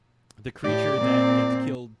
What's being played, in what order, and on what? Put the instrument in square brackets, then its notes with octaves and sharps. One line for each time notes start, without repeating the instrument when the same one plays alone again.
[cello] A2 G4 [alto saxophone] D5
[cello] A#2 C4